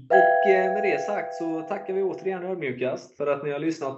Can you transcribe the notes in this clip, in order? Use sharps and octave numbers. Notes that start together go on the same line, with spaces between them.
B4 E5 F5 G5 G#6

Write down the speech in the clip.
Och eh, med det sagt så tackar vi återigen ödmjukast för att ni har lyssnat